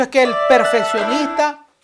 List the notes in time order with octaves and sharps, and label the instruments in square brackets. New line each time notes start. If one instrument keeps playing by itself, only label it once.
[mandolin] D5 [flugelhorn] E5
[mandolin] F#5 A5
C4 D4 E4